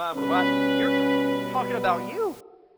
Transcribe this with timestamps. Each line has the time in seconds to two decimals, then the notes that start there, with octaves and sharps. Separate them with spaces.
0.15 B2 G3 B3 C#4 B4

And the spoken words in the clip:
I? What am I? You're talking about you.